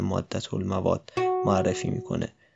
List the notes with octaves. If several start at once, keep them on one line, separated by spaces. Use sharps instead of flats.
F#4